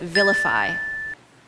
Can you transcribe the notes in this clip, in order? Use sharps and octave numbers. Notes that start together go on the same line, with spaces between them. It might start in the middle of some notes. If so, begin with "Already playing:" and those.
A6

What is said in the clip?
vilify.